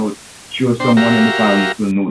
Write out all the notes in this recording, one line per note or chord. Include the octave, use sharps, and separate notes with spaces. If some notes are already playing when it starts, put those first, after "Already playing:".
C4 D4 C5 G5
F#4 G4 A#4 E5 F5 A#5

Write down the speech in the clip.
out. Sure, someone in the panelists will know